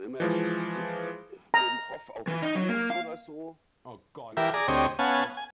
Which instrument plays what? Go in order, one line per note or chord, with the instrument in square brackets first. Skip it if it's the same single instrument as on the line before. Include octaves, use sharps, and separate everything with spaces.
[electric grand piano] E3 F3 G#3
[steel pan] A#5
[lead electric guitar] E3
D#4
F#3
A#3
F5
[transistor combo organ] E3 G4 A#4 E5
G#4 D5 A#5
D2 C4 G4 C#5 D#5
B3 C#4 F5 F#5 G#5 A5
G#5